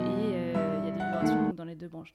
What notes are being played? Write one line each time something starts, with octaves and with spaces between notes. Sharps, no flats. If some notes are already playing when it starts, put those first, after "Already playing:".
Already playing: E2 B2 F#3 D#5
G2 E3 G3 E5
F#5
E5
D#2 D#3 A3 F#5